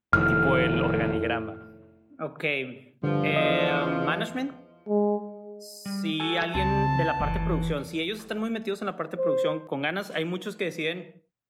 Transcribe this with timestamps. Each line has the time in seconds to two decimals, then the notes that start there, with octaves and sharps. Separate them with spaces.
0.13 F1 A2 D#3 F6
3.04 G2 D3 F3
3.36 E2 D#5
4.89 G#3
5.86 G3
6.20 F#4 A4 G#5
6.55 C#2 C#3 C4 A5
7.20 F#1 E2 E3
9.17 C5